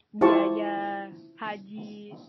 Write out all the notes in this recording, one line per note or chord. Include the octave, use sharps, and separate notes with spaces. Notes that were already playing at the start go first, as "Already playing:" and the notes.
E4 F4 G4 C5 A5 C#6